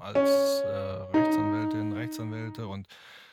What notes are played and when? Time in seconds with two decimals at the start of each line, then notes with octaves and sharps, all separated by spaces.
0.15 C#4
1.14 D#4